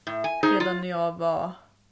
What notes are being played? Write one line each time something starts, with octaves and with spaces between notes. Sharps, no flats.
A2
G#5
D#4 G#4 C5
F4